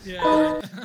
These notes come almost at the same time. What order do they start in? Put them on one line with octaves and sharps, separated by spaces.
A5 B4 D#4 D#5